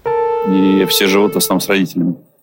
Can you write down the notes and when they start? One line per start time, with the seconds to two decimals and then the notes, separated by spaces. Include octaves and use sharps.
0.06 A4 A#4 A5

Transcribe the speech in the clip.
И все живут в основном с родителями,